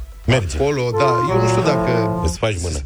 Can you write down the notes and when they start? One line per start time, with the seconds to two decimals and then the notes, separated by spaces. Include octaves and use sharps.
0.93 F4 A4
1.28 A#2 F#3
1.62 A2 F3